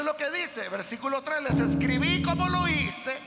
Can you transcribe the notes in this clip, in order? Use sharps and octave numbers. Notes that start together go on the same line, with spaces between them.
F1 D#2 D#3 C#4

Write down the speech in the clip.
es lo que dice, versículo 3, les escribí como lo hice